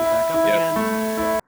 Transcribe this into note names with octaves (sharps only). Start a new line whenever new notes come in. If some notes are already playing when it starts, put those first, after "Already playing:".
Already playing: E4
E4
A3
E4